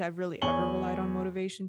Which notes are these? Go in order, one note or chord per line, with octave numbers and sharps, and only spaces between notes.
E2 C#5 G#5 C#6 F#7 G7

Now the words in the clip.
I've really ever relied on motivation,